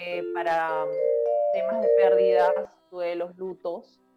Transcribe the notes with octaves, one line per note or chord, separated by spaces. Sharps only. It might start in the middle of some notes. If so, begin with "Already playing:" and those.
F4 A4
A4 C5
C5
A#4 D5
D5 F5
C5 E5
C5
A#4 D5
D5
A4 C5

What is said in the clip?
para temas de pérdidas, duelos, lutos,